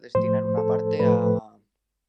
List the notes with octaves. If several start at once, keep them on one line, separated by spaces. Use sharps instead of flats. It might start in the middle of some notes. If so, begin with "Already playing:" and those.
A2 F3 A3 C5
A4
A2 F3 A3 B4